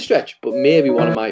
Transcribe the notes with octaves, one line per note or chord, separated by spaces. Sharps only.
C#5
D#4
E3 E4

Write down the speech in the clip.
stretch, but maybe one of my